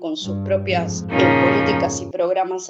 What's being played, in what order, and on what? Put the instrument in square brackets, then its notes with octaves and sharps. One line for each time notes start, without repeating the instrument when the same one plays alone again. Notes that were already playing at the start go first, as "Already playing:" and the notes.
[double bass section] G2
F2 G#2
[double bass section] G2 A#2 [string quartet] C#3 F3 A#3 D#4
[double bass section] F2 G#2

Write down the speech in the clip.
con sus propias eh, políticas y programas